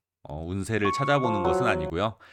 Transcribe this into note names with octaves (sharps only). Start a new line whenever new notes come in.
C#6
F3
F#3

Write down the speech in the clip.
어, 운세를 찾아보는 것은 아니고요.